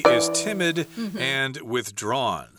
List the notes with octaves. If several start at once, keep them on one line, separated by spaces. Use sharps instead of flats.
E3 D5